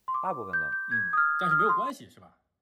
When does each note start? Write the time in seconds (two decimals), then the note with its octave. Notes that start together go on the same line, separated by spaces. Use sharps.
0.08 C6
0.14 D6
0.53 G6
0.72 G6
0.91 G#6
1.13 D#6
1.17 F6
1.44 D#6
1.51 F6
1.59 D#6
1.69 C6